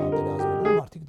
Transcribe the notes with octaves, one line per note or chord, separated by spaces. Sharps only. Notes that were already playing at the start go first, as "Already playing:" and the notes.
Already playing: F2 D3 G3 D4 D#5
A#4
G4
G4
G#4